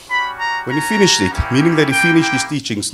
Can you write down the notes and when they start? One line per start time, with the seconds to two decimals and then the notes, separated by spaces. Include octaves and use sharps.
0.09 G3 C#4 F#4 B5
0.39 A#5
0.70 C#4 F#4 A#5
1.30 G3 A#3 C#4 E4 G4
1.91 A#3 E4 G4 G5
2.22 G5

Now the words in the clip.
When he finished it, meaning that he finished his teachings,